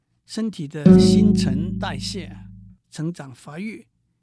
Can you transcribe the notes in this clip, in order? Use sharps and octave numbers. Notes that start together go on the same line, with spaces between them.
G#1 F#3